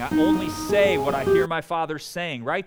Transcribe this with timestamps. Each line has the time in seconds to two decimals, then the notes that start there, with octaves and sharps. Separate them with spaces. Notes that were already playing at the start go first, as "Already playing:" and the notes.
0.11 D#4
0.35 D#5
0.69 G#4
0.85 G#5
1.09 D#5
1.26 G4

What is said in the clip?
I only say what I hear my Father saying, right?